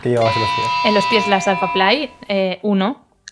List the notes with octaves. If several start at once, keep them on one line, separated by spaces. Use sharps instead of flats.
F5 B5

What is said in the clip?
¿Qué llevabas en los pies? En los pies las Alpha Play, eh, uno,